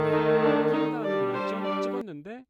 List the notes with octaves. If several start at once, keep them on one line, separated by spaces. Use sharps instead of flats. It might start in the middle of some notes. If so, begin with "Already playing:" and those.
Already playing: D#3 A3
D#4
D4
D#4
G3 D4 D5
C5
D5